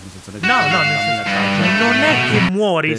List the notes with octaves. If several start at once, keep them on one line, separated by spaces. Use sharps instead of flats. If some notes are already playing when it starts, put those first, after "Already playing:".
F#4
F5
G2
A3
B2
F2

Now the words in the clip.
Nel senso non è che No, no, nel senso, gente non è che muori per-